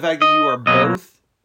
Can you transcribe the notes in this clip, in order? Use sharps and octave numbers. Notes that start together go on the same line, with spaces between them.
D#5
B1 B2 F#3 A#3 D#5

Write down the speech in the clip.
fact that you are both